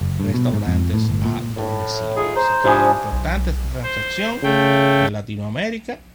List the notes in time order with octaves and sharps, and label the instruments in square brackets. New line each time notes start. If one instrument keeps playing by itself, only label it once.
[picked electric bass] F#1
G2
B2
G#2
F2
A2
G1
A#2
[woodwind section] A2
[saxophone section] D#4 F4 G#4
[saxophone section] C5 [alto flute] A#5
[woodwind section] C3 F3 D4 [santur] E4 G#5 D#6
[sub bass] B1
[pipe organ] C5
[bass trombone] C#3 [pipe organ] A3 G5